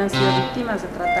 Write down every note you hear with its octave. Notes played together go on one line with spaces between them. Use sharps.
C3
F5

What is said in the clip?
han sido víctimas de trata